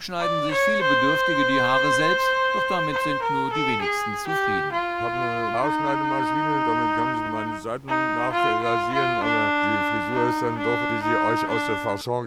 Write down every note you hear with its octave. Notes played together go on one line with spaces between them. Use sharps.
D5
C#5
C5
C5
A#4
A4
G#4
G4
F4
D#4
D#4
F4
F4
F4
D4
D#4
D4
D#4
D4